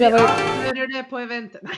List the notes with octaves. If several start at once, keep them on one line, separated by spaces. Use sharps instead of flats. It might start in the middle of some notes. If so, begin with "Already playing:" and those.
A#2 G3 G4
A4
G4
A4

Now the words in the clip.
Det var Vi avslører det på eventet.